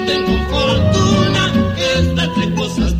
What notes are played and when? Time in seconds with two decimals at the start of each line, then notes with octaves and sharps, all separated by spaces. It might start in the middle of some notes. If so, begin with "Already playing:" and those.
Already playing: F#4
0.52 A#1 A2 E3 C5
0.80 D#5
1.08 D5
1.37 C#5
1.78 C5
2.21 E2 B2 B4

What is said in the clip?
tengo fortuna, estas tres cosas